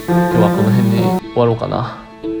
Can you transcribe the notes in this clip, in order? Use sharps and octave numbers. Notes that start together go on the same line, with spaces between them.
F3
F3
G3
F#3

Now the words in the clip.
今日はこの辺に終わろうかな。